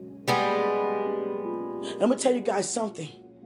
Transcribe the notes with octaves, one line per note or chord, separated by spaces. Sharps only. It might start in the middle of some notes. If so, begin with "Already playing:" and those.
G3 G#3 B3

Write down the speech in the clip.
And I'm to tell you guys something.